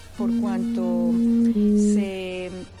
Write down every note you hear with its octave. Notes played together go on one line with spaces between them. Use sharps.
A#3
G#3